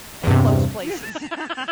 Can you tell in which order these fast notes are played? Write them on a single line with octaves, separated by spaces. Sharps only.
E2 G2 C3